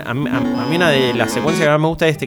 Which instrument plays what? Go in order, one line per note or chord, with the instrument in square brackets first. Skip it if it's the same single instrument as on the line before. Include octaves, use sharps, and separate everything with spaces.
[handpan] B3
[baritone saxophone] G#2 [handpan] C#4
[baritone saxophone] A2 [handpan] B3
[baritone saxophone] B2
[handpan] A3
B3
A3
[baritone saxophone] A2
G#2
[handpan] A3
[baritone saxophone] F#3 [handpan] G#3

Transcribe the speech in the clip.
A, mí- a- a mí una de las secuencias que más me gusta de este